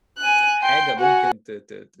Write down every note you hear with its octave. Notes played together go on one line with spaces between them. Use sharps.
G#5 F#6
G5 C6
F#4 F#5 G#5